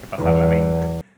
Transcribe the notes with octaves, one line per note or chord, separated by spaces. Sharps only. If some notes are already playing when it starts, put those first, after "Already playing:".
E2